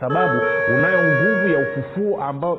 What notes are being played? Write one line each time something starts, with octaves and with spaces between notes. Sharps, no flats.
A4 C#5
A#4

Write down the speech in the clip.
sababu unayo nguvu ya ufufuo ambayo